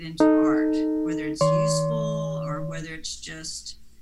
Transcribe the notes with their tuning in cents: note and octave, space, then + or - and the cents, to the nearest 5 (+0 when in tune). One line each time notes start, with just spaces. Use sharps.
D#4 -5 A4 +5
D#3 +25 C#5 +40 C6 +0